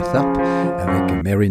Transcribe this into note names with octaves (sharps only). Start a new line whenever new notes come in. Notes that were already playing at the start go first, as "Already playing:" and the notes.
Already playing: F3
C#3
F3
F3
F#2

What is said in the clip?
Tharpe, avec Mary